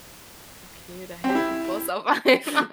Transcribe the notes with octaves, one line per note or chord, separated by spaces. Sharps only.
C4
G4
E4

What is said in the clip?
Aber. Okay, der Healthy Boss auf einmal.